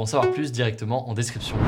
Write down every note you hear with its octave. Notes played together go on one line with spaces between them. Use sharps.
F#4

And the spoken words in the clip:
en savoir plus directement en description.